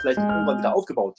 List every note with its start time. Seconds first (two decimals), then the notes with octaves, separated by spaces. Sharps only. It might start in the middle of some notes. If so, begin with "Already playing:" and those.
Already playing: G6
0.17 G#3
0.29 F6
0.42 G#3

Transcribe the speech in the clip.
vielleicht in Ungarn wieder aufgebaut.